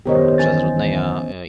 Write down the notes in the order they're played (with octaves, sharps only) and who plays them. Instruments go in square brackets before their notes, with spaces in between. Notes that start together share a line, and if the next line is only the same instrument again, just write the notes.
[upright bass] D#1 D#3 [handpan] B3 C5 D#5 [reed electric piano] G4 A#4 C#5
[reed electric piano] E3 G#5 A6 [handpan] C#4